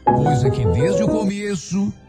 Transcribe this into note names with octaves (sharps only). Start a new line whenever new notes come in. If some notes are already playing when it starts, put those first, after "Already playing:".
C#2 B2 G#3 B3 G#5
F#5
G#4
A4
B4
C#5
D#4